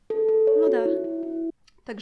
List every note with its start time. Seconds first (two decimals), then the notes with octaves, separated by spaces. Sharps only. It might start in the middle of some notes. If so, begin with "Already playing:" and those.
0.10 A4
0.29 A4
0.47 C#5
0.67 F#4
0.85 E4
1.04 E4
1.23 E4